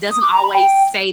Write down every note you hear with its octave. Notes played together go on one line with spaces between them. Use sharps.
D#6
D6
A#5
B5
G5